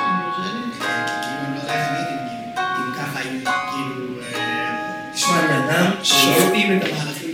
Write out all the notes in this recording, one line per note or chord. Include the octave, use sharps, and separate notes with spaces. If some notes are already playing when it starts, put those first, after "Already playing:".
Already playing: F#4 C#5 G#5 C#6
D#4 G#4 C5 F5
F4 A#4 D#5 F#5
F#4 C5 F#5
C#5 F#5 C6 D#6
D#4 G#4 D#5
C#5 G#5 C#6
F4 G#4 C#5